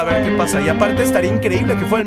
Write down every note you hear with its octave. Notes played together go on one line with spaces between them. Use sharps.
G2 C4
G#3
G2
G3
G2 A#3
C4
G2 C4
G#2
G#2 A#3
G3
A#3